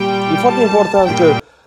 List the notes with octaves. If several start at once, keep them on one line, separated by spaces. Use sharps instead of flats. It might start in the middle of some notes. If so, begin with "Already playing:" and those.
Already playing: A#2 G3 G5
A5
A#2 G3 G5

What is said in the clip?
e foarte important că,